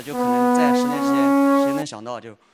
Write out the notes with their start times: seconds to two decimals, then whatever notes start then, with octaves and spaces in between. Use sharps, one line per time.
0.14 B3
0.93 C#4